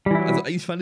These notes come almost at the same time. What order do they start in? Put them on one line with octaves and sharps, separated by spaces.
G3 E3 E4 F#3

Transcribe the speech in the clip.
Also eigentlich fand